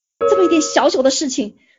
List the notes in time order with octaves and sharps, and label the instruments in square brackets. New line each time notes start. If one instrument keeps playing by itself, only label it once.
[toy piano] A#4 [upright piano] C#5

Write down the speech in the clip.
这么一点小小的事情，